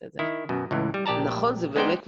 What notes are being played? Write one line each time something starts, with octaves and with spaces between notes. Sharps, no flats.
D#3 E4
F#2 B2
C#2 A2 E3
G3
A#1 G4 D5 A5 A#5
G#3 B3 D#4 C5 D5 G5